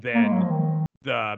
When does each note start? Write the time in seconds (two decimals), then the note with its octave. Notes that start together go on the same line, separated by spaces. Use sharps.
0.14 A#3
0.23 G#3
0.32 F#3
0.41 F3
0.50 D#3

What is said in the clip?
than the